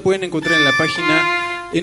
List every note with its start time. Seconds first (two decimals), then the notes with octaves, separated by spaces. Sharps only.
0.44 D6 A6
0.98 F4